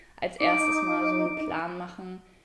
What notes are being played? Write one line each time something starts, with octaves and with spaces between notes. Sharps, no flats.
D#4 D6